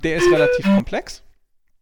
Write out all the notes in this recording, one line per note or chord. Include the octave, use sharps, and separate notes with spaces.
F4
B4
G3